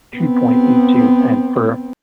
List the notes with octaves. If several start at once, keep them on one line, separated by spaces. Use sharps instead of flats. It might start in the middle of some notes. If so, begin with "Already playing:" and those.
B3 C4